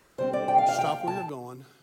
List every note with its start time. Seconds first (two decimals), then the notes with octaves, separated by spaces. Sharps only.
0.18 D3 G3 C4 C5
0.33 D5
0.48 G5
0.58 F5
0.68 F5
0.78 G5
1.08 A5